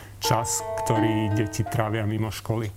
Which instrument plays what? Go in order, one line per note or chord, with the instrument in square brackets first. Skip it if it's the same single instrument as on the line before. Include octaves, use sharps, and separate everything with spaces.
[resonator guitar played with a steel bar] A#4 [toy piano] A5
[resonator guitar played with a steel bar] A3
[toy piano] A5
A5
[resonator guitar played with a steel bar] D#4 [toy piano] G5
[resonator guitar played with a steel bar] D#4
[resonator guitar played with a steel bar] A#2 [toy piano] F5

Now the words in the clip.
čas, ktorý deti trávia mimo školy.